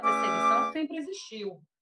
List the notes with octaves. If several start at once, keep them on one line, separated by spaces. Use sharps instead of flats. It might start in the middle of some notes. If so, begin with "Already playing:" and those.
E2 A3 C#4 E5 D6